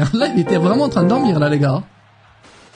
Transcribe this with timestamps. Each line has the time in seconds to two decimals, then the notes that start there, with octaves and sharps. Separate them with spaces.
0.20 F3 G5
0.46 C4 A#4
0.63 C5
0.72 C3 A#4
0.98 F3 A#3 C5
1.15 G5
1.23 C3 G#5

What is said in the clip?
Hein. Là, il était vraiment en train de dormir, là, les gars.